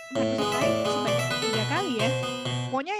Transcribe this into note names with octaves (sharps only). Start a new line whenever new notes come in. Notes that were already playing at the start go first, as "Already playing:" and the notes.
Already playing: E5
A2
G#3 B3
E5
A2 D5
G#3 B3
B2 D5
E5
B3 B4
A4
B2 B4
B3
B2 C5
B3
B2